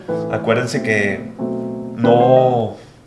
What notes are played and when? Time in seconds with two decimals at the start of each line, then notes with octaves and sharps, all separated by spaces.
0.08 A2 E3 A3 B4
0.73 B2 A3 C4
1.39 B2 F#3 A3 C4
2.04 C3 D#3 A3 C4 B4
2.20 C5
2.36 D#5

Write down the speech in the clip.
Acuérdense que no,